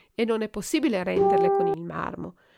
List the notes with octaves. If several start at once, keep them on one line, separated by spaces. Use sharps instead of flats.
G4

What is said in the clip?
e non è possibile renderle con il marmo.